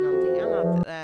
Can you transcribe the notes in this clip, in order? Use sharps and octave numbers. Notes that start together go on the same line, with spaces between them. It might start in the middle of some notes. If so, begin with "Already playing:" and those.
Already playing: F#4
F2
F2
E2
F3